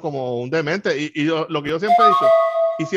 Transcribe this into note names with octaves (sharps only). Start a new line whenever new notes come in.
F5
D#6
C#6
E5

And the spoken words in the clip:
como un demente. Y, y lo que yo siempre he dicho, y si